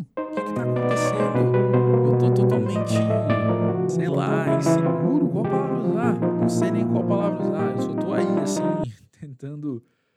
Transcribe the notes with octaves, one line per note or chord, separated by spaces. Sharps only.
D#4 C5
G#3 C5
B2 D#5
B3 D5
D5
D#4
C#5
G#3
C5
B2 B4
G3 B4
B2 C5
A#3
B2
G3
A2 B4
C5
F3 D#5
D5
A2
D#5
A3 E5
A2 D5
F3 A#4
C#3 F#4
E3
C#3
G#3 E4
C#3 E4
E3 E4
C4 F4
F3
C#3
G#3 G4
C4
F3
A#2 G#4
F3 D#4
A#2 E4
G#3 E4
A#2
F3
D#4 F4
G3 F4
A#2 G4
C4
D#4
G3 F4
D4 E4
F3 D#4